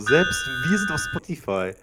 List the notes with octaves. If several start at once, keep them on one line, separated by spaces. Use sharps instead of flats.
D#6 F#6 G6 A6 F7